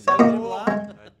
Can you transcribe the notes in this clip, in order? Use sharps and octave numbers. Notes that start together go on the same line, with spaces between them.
C#5
A#2 D#5
G#3